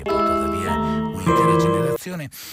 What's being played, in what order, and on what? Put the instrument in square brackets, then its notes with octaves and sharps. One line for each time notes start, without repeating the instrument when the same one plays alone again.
[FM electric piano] G#3 E4 [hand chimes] G4 E6
[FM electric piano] D#2 A3 A#5
[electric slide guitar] E3 [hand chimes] F4 A#4 D5 [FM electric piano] C5 C6 D6